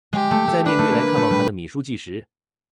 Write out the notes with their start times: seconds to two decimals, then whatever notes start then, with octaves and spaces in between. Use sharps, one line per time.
0.13 G#3 G4
0.31 A3
0.48 A3
0.66 D4 B4
0.79 A3
0.92 A#3
1.17 A3
1.30 G3